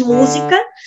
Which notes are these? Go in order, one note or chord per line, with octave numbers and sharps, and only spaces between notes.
D3